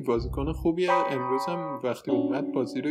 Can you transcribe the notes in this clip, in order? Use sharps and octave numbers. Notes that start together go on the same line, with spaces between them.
G1 C2
C#5 G5 A#5 B5 C#6 D#6
C#4 D4 F#4